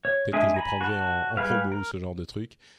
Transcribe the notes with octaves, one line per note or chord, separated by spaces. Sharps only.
C#5
G#3 D4 G#4 E5 G#5
G#5 A#5 B5
F#4 A5
G3 G#4 B4 F5
A#4